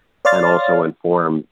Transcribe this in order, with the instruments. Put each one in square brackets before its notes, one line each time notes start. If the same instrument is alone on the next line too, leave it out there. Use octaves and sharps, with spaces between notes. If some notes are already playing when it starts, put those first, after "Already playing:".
[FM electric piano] C#5 D5 F5 C6 F6 A6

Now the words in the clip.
and also inform